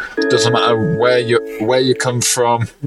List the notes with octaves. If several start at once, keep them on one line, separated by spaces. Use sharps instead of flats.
C#4 E4 A4 G#6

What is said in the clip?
doesn't matter where you where you come from,